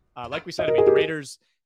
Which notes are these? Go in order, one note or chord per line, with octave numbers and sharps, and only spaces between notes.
D#5
A#4
G#4
G4